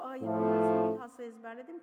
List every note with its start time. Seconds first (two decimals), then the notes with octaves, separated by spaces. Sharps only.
0.22 A2 F3 A3